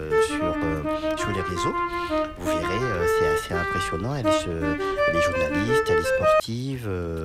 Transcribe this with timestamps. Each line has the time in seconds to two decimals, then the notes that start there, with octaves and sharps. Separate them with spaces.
0.10 A4
0.29 D4
0.39 D#4
0.50 D#4
0.54 D4
0.83 D#4
1.01 D#4
1.18 F4
1.36 G4
1.55 F4
1.72 F4
1.90 F4
2.09 D#4
2.45 D#4
2.62 F4
2.80 G4
2.98 A4
3.52 G4
4.23 D#4
4.61 D4
4.78 G4
4.96 D5
5.14 D5
5.32 C5
5.49 D4
5.67 A4
5.86 A4
6.04 C5
6.22 D#5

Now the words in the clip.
sur sur les réseaux. Vous verrez, c'est assez impressionnant. Elle se, elle est journaliste, elle est sportive,